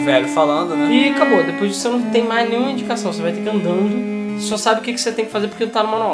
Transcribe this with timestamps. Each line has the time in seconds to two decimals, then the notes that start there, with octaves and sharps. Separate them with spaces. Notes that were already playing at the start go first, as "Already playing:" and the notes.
Already playing: D4
0.68 D4
1.11 C#4
1.96 A3
2.39 G#3